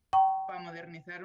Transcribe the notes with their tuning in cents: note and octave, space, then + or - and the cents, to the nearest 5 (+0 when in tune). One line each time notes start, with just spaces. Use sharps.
G5 -35 A#5 +0 C#6 +0